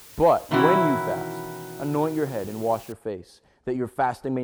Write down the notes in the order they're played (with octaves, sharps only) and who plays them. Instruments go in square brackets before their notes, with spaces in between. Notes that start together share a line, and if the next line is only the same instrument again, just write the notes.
[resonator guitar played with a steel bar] B2 D#3 E3 C#4 E4 F#4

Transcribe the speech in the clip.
But when you fast, anoint your head and wash your face, that your fasting may